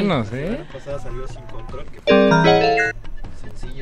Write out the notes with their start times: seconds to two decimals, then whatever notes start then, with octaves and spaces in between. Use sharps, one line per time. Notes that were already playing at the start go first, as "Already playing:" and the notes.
2.07 G3 C4 G#4 A#4 D5
2.31 E3 A#5 F6 G6
2.44 E4 G#4 C#5 D#5 F#5
2.61 A4 F5
2.76 F#6 G#6 A#6 C7 E7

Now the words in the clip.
estrenos, La ¿eh? semana pasada salió